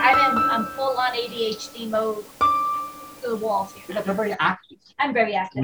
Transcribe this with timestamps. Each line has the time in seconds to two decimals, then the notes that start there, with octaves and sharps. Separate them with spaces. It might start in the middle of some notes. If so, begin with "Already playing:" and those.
Already playing: D6 G6
0.13 E6
0.36 E6
2.41 D6